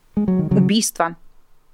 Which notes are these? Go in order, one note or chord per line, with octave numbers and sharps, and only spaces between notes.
G#3
F#3
D#3
C#3 F#3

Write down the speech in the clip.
убийства,